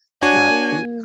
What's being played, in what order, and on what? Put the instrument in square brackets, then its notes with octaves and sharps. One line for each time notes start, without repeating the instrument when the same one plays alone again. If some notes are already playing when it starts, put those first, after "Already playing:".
[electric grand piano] D4 F#4 C#5 [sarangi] G#5